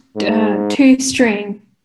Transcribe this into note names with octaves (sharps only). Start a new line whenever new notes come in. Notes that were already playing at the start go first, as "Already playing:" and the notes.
G#2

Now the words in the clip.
uh, two string,